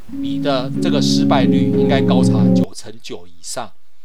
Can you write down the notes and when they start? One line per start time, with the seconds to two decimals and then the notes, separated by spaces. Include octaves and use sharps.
0.09 A#3 C#4
0.25 D#3
0.42 A#3 C#4
0.59 C#3
0.74 G#3 C#4 F#4
0.92 C#3
1.07 G#3 C#4 F#4
1.24 A#2
1.40 F#3 C4 D#4 G#4
1.57 A#2
1.73 F#3 C4 D#4 G#4
1.90 A#2
2.07 F#3 C4
2.23 A#2
2.39 F#3 C4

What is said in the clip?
你的这个失败率应该高达九成九以上。